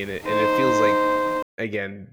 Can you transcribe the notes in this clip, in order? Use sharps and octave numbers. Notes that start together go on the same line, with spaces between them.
D#4 C5